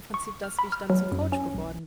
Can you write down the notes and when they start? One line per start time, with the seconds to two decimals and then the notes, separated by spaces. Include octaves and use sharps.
0.14 C#6
0.44 F6
0.59 B5
0.72 F6
0.90 F#3
1.12 F#2
1.32 C#4
1.54 B1